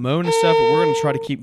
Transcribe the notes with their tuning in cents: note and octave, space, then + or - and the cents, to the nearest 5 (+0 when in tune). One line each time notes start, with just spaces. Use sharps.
A#4 -40